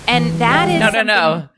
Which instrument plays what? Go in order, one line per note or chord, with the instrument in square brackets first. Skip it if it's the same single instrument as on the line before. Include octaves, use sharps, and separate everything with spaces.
[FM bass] E3
[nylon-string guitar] G3 G#3 G4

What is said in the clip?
And that is No, no, no.